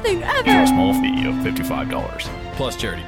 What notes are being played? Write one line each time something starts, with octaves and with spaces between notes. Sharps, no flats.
C4 F#5 G#5 A5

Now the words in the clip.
thing ever! For a small fee of $55. Plus charity